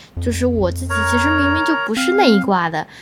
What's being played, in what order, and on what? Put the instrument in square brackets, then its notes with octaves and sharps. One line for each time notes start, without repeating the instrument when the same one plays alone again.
[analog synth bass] F2
[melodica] A#4 C#5 A#5
[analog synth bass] C4 [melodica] F5